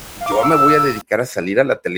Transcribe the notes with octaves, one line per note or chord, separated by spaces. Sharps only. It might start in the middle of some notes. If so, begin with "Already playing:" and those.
F5
D6
A#5
F5
E6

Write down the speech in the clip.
Yo me voy a dedicar a salir a la